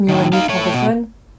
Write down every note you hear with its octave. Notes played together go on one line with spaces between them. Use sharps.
A2 D#3
D#4 F5
A3 C#5
B2